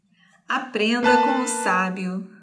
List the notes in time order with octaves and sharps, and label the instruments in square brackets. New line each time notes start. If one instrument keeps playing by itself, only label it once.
[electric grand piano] A#3 B4 A5 F#6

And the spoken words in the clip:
Aprenda com o sábio